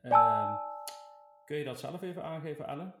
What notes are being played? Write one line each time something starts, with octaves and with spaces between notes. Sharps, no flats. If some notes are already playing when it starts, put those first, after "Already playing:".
D5 G#5 A5 E6